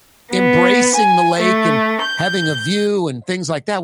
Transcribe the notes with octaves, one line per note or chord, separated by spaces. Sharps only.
B3
G#5
A3
G6